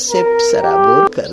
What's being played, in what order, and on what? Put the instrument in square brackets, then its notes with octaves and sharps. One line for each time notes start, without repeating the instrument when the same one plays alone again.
[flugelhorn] A#4
G4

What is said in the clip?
से सराबोर कर